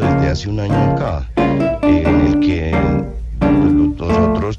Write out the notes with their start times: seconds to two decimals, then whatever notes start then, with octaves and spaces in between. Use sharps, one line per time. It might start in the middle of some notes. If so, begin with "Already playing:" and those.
0.02 C#2 C#3 F3 A#3
0.70 C#2 C#3 F3 A#3
1.37 C#2 C#3 G3 A#3 F4
1.60 E4
1.83 D4
2.05 C#2 C#3 G3 A#3 D4
2.73 F2 C#3 G3 A#3
3.41 F2 C#3 G3 A#3 D4
4.09 A#2 F3 A3